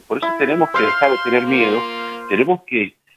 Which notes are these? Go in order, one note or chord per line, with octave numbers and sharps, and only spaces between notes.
E4
C5 F5 C6
A#3 F4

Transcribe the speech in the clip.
Por eso tenemos que dejar de tener miedo, tenemos que